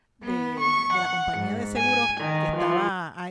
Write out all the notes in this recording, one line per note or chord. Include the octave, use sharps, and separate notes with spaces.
B3
C#6
F#5
G#2
G#5
D#3
F3